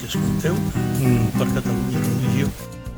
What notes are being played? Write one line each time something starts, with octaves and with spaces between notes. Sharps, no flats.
G2 D#3 G3
G2 D#3 G3
E2 B2 G3 D#4 F#4
E2 B2 G3 D#4 F#4
B2 G3 C4 F#4
B2 G3 C4 F#4
G2 D#3 G3 B3
G2 D#3 G3 B3